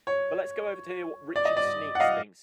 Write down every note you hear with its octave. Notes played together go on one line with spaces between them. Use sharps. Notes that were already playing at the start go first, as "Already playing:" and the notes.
C#5
D5
D#5
D5
F#5
D#5 F5